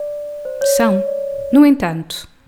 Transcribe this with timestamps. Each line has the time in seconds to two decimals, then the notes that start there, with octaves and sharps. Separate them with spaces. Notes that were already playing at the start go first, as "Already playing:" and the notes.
Already playing: D5
0.45 C5
0.61 C#5
1.06 D5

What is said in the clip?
São. No entanto,